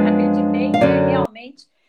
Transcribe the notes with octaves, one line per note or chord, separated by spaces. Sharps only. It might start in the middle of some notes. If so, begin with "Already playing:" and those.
Already playing: F#2 F3 G#3 B3 D4 F5
F5
F#2 D3 F#3 C#4 D5